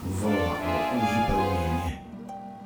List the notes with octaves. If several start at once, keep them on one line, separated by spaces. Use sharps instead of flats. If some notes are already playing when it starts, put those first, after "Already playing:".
D4 F4 A4 D5
D4 F4 G#4 C5 E5
G#4 D5 F5 G#5
B3 F4 G#4 C5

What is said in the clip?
woła o uzupełnienie.